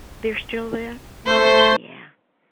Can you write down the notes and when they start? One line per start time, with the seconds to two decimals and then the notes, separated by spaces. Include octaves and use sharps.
1.26 A3 C5